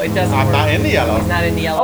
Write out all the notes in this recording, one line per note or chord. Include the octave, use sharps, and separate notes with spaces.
E2 G#2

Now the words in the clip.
it doesn't I'm work. not in the yellow. He's not in the yellow.